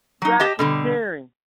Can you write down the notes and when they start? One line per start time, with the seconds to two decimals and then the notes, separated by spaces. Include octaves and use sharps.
0.22 F#3 D#4
0.40 G4 D#5 A5
0.59 B2 D3 G3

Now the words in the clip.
racketeering,